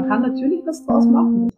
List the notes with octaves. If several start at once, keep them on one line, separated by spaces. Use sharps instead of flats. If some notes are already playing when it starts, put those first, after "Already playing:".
Already playing: C4
A#3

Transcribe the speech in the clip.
kann natürlich was draus machen, das